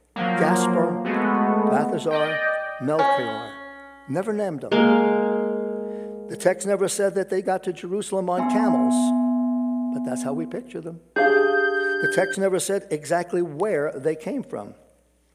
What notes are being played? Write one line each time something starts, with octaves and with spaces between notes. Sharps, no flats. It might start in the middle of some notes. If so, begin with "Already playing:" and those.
F3 F#3 A#3
G#3 A3 B3 F#4
D5 D#5 G5
C#4
G#3 A#3 A#4 F5
B3 E5 G#5 C6
D4 G4 G#4 F5 G6